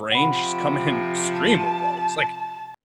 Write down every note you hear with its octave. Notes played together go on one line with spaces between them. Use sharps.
C3 F3 F#5 B5
A5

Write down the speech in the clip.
range. He's coming in extremely low. He's like,